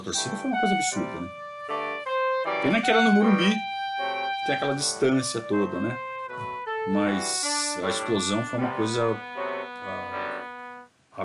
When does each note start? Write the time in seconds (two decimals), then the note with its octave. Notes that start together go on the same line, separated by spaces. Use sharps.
0.14 G2 E3 A3 G5
0.53 F#5
0.91 C3 G3 D5
1.67 G2 D3 A3 D5
2.06 C5
2.44 F#2 E3 G3 D5
2.83 F#5
3.21 B2 G3 G5
3.98 C3 F#3 A3
4.74 A2 G3 F#5
5.13 D5
5.51 F#2 F#3 A3 C5
6.27 B2 F#3 A3 B4
6.66 A4
7.04 G2 E3 G3 F#4
7.43 D4
7.81 A2 G3 D4
8.58 C3 G3 B3
9.34 C3 F#3 A3
10.11 F#2 D3 G3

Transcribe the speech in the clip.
torcida foi uma coisa absurda, né? Pena que era no Murumbi, que tem aquela distância toda, né? Mas a explosão foi uma coisa a, a